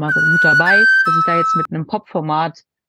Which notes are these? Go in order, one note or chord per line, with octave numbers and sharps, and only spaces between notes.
G6
F#6
A6
G6
E6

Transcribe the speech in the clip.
mal gut dabei, dass ich da jetzt mit einem Pop-Format